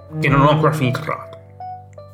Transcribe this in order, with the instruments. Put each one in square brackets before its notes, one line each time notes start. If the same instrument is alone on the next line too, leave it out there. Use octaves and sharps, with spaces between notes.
[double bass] D#3